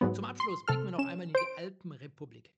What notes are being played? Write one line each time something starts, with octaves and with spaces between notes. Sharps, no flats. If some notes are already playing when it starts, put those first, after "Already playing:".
G#2 F#3 B3
C6
C3 A4 F6
C#4 E7
C5 D7